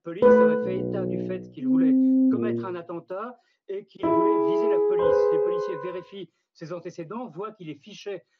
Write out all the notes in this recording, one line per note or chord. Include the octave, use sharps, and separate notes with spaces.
A3 B4
B1
C4
A#2
E4 G#4
B4 C5